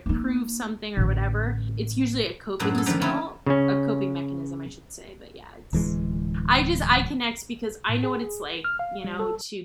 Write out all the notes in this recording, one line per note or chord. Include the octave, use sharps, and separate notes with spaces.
A#3 D#4
A1 D3
F#2 A2 D4 A#4 C5
G#4 A4
D3 D#3 F3 G3 A#3
A#3 C#4 E4 F4
C#3 C#4
D1 E3 G#3
A2
G#4
F6
F5
G3
A4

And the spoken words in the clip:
prove something or whatever. It's usually a coping skill or a coping mechanism i should say but yeah it's i just i connect because i know what it's like you know to